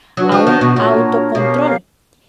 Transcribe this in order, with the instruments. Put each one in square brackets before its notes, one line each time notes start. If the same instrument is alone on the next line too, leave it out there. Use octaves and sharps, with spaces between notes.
[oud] F#3 [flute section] D4 F#4 B4
[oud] F3
D#3
B2
[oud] A#2 [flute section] D4 F#4 A#4 C#5
[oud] B2 [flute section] G4 A#4 C#5 F5